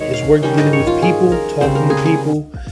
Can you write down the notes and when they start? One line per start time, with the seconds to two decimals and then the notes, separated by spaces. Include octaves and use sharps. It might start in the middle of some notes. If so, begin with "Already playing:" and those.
Already playing: D#3 G#3 C#5 D#5
0.14 F5
0.43 D#3 G3 C#4 G5
0.58 D#5
0.73 C#5
0.87 F4
1.02 G#4
1.32 A#4
1.61 C#3 G3 C4 C5
1.75 A#4
1.90 G#4
2.06 G#4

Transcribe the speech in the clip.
it's work dealing with people, talking to people,